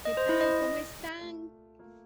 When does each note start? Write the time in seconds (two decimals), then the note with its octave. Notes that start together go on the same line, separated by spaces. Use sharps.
0.05 D#5
0.17 C5
0.29 E4
0.41 D#5